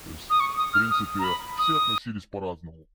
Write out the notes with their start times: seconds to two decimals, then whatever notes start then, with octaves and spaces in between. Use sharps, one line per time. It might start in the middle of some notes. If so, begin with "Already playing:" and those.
0.30 D#6
0.40 C#6
0.57 D#6
0.74 F6
0.90 D#6
1.19 A#5
1.24 B5
1.59 D#6